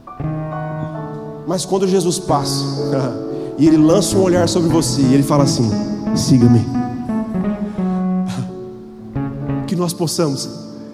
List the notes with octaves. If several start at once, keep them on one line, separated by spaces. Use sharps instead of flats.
C#3
D#3
C#3
D#3
E3
A2
G#2
B2
D#3
E3
G#3
A3
B3
B3
A3
F#3
G#3
F#3
C#3
C#3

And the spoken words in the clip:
Mas quando Jesus passa e ele lança um olhar sobre você e ele fala assim: siga-me. Que nós possamos